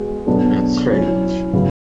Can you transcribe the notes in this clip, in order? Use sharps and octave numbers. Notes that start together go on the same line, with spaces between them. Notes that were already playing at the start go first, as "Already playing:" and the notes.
Already playing: G#3 B3 F#4
B2 F#3 B3 D4 A4
F#3 C#4 E4
C#3 F#3 B3 E4